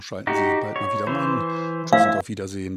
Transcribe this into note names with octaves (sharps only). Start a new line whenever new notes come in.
D#4 F#4 G4
C#5
E3 C5
E4 F5